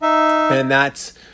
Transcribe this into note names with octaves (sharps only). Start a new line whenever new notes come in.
D#4 E5